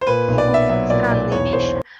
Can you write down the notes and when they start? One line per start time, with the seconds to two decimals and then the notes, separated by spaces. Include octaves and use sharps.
0.01 C5
0.07 A#2 B4
0.28 B1
0.38 D5
0.48 B3
0.54 E5
0.69 F#3 E5
0.90 A#2 D5
1.11 B1 D5
1.32 E2 C#5
1.52 E1 C5